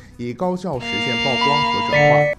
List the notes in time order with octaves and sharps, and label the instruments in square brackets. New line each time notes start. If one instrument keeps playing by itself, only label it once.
[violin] A#3 F5
[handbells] B5
[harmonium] D3 [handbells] D5 B6 C#7